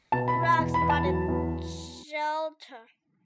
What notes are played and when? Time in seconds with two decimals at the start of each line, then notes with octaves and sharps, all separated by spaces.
0.12 B2 A5
0.28 B5
0.35 B2
0.43 B5
0.59 E2
0.74 B5
0.82 E2
0.89 A5
1.05 F#3
1.28 E2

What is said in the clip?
Grog spotted shelter.